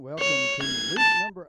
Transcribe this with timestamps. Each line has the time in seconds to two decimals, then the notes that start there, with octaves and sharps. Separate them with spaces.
0.19 C#5
0.63 G#6
0.98 A5